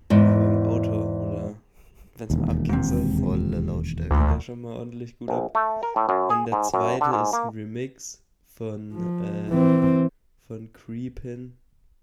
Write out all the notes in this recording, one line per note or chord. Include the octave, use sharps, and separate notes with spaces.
E2 G#2
E1 D#2
G#2 C3
D2
A#1
A3
A#4
A2
F#2
G#4
G#2
F#2
D3
G#2
A#3
F3
E3 C4